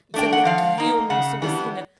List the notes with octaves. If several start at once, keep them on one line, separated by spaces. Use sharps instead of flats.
A3 D4 G5
F#5
F3 F5
A#3 D#4
C#3 F#5
E3 G3 B3 D4